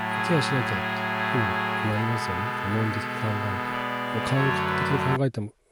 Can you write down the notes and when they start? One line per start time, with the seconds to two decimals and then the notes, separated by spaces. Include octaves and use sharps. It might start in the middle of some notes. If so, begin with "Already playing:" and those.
Already playing: A2 F#3 A3
0.08 G#4
1.90 B2 G#3 B3 A4
3.72 D5
4.32 F#2 D3 F#3 A3 C#5
4.63 B4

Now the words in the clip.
ケアしなきゃっていうふうになりますよね。この論理的に考えると、まあ、感覚的に考えても